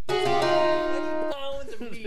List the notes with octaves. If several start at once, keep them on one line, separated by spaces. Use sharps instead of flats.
F#4 G#4
F4 G4
D#4 F4